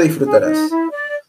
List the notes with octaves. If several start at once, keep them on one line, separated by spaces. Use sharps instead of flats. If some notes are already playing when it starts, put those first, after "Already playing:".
G#4
D#4
E4
D5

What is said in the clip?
disfrutarás?